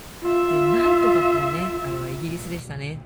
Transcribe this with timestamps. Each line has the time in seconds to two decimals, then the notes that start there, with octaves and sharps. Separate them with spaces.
0.22 F4 E5